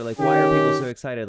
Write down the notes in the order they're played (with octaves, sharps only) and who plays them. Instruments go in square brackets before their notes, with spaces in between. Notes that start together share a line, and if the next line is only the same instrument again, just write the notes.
[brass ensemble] D#3 C#4 G4